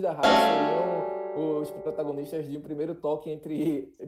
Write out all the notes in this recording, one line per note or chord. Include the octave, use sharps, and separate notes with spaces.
F#3 G3 A3 C#4 F5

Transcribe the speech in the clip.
da Haas seriam os protagonistas de um primeiro toque entre